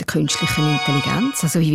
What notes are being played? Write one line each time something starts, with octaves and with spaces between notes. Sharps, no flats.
A#4 F#5 C#6 D#6 F#6 G#6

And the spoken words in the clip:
der künstlichen Intelligenz? Also wie